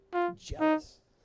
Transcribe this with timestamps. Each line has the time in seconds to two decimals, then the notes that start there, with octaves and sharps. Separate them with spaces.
0.14 F4
0.61 D#4